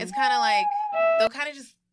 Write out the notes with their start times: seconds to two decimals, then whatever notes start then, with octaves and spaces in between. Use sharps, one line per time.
0.13 G#5
0.94 E5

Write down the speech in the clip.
it's kind of like they'll kind of just